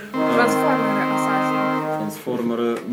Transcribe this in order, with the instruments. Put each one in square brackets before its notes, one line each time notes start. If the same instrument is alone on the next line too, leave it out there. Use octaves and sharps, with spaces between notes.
[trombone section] D#3 [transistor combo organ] C4